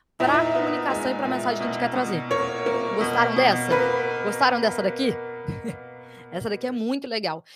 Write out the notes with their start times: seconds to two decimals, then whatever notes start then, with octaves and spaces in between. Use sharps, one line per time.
0.20 A#2 E4
0.27 D#4
0.34 E4
0.55 B3
0.90 G#3
1.25 A#2
1.60 B2
1.96 B2
2.31 A#3 C#5
2.66 A#3
3.01 B2
3.36 B2
3.71 A#3 B4